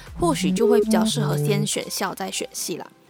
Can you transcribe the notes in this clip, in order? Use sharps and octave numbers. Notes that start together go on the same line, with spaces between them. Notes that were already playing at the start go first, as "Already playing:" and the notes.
E3
F#3
G#4
A3
D3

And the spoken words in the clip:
或许就会比较适合先选校再选系啦。